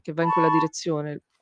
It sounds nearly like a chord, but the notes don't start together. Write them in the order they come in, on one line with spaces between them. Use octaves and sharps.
B5 A5 C#6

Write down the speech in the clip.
che va in quella direzione.